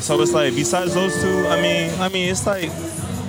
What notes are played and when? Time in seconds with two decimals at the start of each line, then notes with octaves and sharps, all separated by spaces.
0.11 F4
0.89 D3 D5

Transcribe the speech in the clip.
So it's like besides those two, I mean, I mean it's like